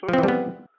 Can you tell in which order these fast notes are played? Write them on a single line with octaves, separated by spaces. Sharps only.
F3 C4 E3 G3 B3